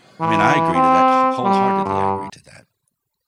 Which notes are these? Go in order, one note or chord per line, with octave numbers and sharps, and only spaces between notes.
E3
C4
G3
G2